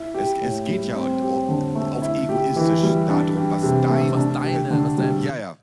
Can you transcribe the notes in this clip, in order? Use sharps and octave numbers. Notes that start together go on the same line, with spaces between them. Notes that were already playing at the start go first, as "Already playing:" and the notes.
Already playing: E4
G4
A2
G3
C4
G4
D3
A3
E4
G4
E3
G3
D4
G4
C3
A3
D4
G4
D3
G3